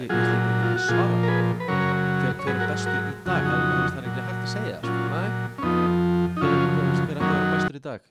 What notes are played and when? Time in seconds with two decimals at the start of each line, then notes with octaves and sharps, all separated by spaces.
0.10 A#2 F#3 F4 G#4
0.63 F4
0.76 F#4
0.88 A#2 F3 F4 G#4
1.23 A#4
1.28 G#4 B4
1.60 B4
1.68 F#2 C#3 F#3 A#4 C#5
2.39 C#5
2.47 G#2 F#3 G#4 B4
2.60 F#4 A#4
2.86 F#4 A#4
3.25 F2 C#3 F#3 F#4
3.35 G#4
3.45 D#4 F#4
4.05 A#2 F#3
4.83 A#2 F#3 C#4 F4
5.58 C#4
5.62 F2 F3 B3 D#4
6.37 D#4
6.41 F#2 C#3 F3 C#4 F4
7.20 F#2 D#3 F#3 A#3 C#4